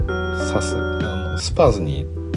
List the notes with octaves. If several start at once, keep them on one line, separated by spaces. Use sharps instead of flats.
F#3 F6
F6
D4
F6
F#3
F6
F#3 F#6